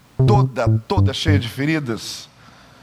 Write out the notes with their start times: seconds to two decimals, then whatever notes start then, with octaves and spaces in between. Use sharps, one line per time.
0.20 C3
0.28 A#2
0.35 C3
0.67 A2
0.97 G2
1.28 G2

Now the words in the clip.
toda, toda cheia de feridas.